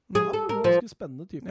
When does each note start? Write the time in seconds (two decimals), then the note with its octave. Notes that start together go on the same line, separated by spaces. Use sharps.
0.15 G#4
0.33 A4
0.49 A#4
0.64 F3